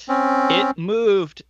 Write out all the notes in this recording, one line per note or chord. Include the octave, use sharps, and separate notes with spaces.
C4 C#4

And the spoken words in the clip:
it moved.